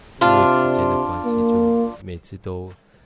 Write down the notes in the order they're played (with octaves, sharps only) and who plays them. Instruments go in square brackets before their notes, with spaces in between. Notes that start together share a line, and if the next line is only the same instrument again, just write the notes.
[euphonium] C3 [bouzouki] D4 F4
[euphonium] A#3